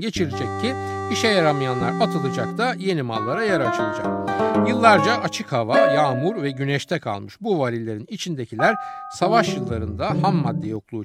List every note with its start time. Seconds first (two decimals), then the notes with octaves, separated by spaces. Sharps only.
0.16 G2
0.32 G4
1.81 F3 C#4
3.15 F#4
3.33 F5
3.49 E4
3.65 F4
3.79 D#4
4.04 G2
4.28 G4
4.39 A3
4.54 G#2
4.84 C#4
4.98 C#5
5.73 C#4 C#5 D5 E5
8.59 F#5 G5 D#6
9.22 E3 F4 F#4 E5
9.46 D#3 G3 F#4
9.70 F2
10.10 D3 D#3 F3 F#3 D4 D#4